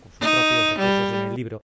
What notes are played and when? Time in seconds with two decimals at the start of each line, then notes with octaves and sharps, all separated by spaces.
0.21 D#4
0.79 G3